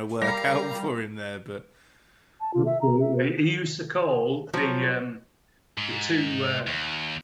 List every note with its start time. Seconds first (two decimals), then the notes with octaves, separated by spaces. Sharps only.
0.22 G3 A#4 F5 A#5 A#6
2.41 A5
2.54 F4
2.66 E5
2.81 A#5
3.00 E5
3.16 C5
4.54 F3 F#3 C#5
5.78 G#2
6.67 D#2